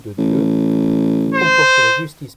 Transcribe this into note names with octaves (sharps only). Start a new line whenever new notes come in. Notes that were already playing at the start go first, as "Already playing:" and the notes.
A1
C5